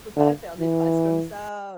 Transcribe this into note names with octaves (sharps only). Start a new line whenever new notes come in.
D3
E3